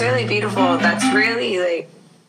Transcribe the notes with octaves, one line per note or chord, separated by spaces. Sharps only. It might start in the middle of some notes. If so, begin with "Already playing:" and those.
Already playing: A#2
C4
G#3
C4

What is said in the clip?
really beautiful. That's really like